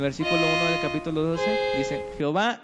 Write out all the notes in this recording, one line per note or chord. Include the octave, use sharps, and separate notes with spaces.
F4 D#5
G#4 C5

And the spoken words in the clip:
versículo 1 del capítulo 12 dice, Jehová